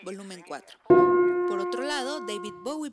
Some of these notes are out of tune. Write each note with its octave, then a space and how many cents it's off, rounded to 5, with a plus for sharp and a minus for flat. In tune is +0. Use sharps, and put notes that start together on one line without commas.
F4 +30